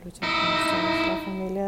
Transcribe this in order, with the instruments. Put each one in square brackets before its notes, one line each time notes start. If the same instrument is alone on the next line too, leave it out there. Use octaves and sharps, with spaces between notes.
[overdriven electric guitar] D#4 E4